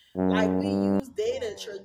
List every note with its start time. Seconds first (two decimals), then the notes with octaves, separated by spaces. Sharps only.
0.17 F#2
0.64 G2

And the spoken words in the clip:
Like we use data to Oh.